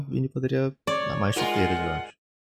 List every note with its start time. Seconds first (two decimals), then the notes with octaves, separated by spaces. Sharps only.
0.87 C#5 D5
1.36 G#3 F4 A#4 F#5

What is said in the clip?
Vini poderia dar mais chuteiras, eu acho.